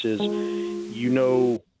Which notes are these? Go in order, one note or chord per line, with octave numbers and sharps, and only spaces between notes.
G#3 F4
G4
F4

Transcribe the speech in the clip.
is you know